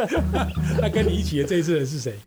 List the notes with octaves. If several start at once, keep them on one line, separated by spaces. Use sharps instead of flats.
D#2 D#3 F#3
D#2 D#3 F#3
D#2 D#3 F#3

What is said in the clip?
那跟你一起的这一次人是谁？